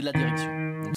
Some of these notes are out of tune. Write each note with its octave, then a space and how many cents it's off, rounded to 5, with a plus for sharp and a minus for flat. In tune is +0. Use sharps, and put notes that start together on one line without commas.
D#3 +20